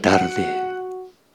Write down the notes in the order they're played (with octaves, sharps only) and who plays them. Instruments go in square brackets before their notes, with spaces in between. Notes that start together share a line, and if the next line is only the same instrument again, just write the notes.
[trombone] F#4 [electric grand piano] F#5